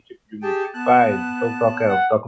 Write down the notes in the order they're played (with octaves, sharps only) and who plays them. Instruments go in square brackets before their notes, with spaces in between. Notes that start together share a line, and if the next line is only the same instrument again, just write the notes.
[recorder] G4 [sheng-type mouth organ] G#4 G5 A5
[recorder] B3 [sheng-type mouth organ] A5 F#6
[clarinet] F#5